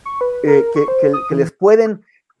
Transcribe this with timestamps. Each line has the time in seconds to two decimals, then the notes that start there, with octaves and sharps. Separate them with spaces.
0.05 C#6
0.21 B4
0.48 A#4
0.76 C#6
0.88 C5
1.13 D#6
1.31 E3